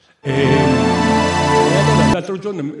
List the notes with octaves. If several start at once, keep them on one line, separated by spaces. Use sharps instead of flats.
F2 D3 A3 A5
B5